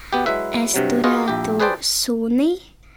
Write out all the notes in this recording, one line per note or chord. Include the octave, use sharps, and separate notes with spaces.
B2 B3 G4
F#3 G#3 E4 B4 E5
G2 C3 F#3
B3 F4 F#4 G#4 D#5
A#1 E4 G4
G#4 B4 C5 D5 G5 A5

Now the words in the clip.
Es turētu suni,